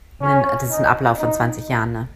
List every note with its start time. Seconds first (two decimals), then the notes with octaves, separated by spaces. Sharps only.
0.22 C#4
0.70 D#4
1.19 D#4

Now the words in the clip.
einen, das ist ein Ablauf von 20 Jahren, ne?